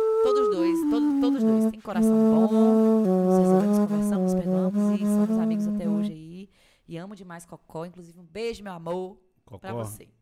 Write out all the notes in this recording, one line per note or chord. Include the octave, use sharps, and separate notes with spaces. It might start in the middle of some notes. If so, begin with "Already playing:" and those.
Already playing: A4
G#4
E4
D4
C#4
A3
A3
A3
F#3
G#3
G#3
F#3
F#3
G#3
G#3
A3
G#3
G#3